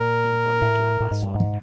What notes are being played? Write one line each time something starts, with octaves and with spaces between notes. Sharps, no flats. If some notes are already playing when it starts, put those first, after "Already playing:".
Already playing: A#2 A#4
A2
A2
G#2
G2
G#2